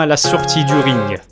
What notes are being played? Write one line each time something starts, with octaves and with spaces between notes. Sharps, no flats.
C#3 F3 G#5
G#3 C#4 G4 C5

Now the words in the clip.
à la sortie du ring.